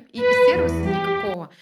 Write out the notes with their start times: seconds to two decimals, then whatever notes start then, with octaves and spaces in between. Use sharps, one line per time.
0.21 B4
0.57 E2
0.91 G4